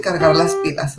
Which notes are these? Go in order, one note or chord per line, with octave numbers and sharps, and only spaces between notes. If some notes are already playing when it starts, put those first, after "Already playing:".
G4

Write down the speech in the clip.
cargar las pilas,